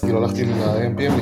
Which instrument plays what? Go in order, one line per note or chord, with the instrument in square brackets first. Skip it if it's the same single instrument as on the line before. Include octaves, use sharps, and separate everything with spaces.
[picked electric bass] G2 A#2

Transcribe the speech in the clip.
כאילו הלכתי ל-AM:PM